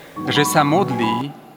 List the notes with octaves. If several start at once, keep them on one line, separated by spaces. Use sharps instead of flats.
G#2 D#3 F#3 B3 C#6
F#5
B5
C#6
B2 F#3 B3
G#5
B5